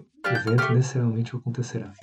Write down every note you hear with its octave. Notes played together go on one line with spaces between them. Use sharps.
A#3 D4 G4 F6
G6
F6
A3 D#4 G4 F6